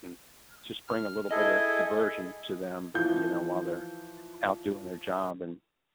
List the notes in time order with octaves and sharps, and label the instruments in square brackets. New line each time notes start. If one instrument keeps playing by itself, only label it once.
[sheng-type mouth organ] F6
[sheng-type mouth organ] E4 G#4 A4 [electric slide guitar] D#5
[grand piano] E3 F3 G6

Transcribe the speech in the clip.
and just bring a little bit of diversion to them, you know, while they're out doing their job, and